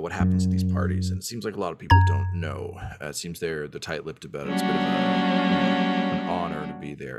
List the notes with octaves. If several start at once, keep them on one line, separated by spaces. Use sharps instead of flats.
F#2
F#2 A#5 G#6
F#3 G3 A#3 C#4 D4 F#4